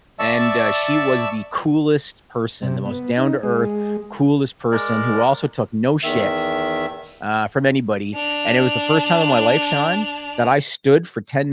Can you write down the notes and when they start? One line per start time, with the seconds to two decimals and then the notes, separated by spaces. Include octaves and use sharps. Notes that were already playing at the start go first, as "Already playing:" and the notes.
0.19 D5 E5 A5 C#6 E6
2.62 C3
2.85 B3
3.17 D#4
3.43 G#3
4.72 G#3 A#4 D5
6.03 E2 D#3 E5
8.15 D4 F7